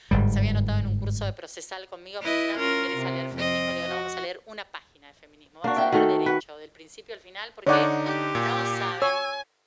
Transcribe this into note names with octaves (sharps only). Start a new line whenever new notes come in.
G1 G#2 G3
E4 B4 D#5
C#4 F4 A#4
C3
F2 C4 D#5
F#4
A#3 D4 F#4
E5 G5
D#3 A3 F#4 A4
F#4 B4
D3 D#4 C#5 D5 F#5
G4
A#2
C#5 G#5 E6